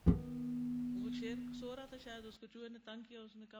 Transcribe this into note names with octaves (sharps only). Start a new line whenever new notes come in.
D#3 B3